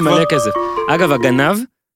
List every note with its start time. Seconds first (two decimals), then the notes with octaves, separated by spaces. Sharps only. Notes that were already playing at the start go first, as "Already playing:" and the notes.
0.01 D6
0.11 D5 D#6
0.33 D5 D6
0.55 F4 C#6
0.76 A4 C6
0.99 F4
1.21 F4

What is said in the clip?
מלא כסף. אגב, הגנב,